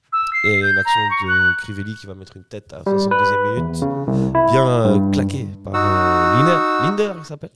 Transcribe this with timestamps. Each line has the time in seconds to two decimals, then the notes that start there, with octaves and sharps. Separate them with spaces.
0.13 E6
0.33 C7
0.63 G6
0.85 A#5
1.11 C#6
1.28 F#6
2.86 G3
3.11 B4
3.57 E2
3.82 C#3
4.07 C2
4.35 E4
4.85 G2
5.74 D#4 F#4 F#5 E6